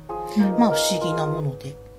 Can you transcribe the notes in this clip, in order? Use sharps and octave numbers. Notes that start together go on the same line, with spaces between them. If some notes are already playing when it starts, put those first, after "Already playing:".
F3 G#4
A#3 D#4
A#3 A#4
F4